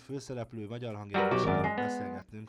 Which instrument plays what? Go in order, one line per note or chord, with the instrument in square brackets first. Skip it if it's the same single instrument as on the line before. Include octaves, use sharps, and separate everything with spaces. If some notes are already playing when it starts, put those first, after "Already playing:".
[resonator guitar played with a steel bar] F#3 A#4 [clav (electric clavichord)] G3 F#4 B4
[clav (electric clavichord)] B1 [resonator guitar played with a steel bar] F#4 G4
[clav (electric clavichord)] G#1 F#2 [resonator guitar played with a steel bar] A#4 D5
[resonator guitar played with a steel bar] G#3
[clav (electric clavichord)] B3